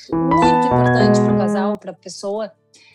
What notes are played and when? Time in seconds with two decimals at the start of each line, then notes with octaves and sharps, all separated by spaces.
0.12 E3
0.31 B5
0.42 B3 A5
0.71 B2
0.86 G#6
1.00 G#3
1.29 G#3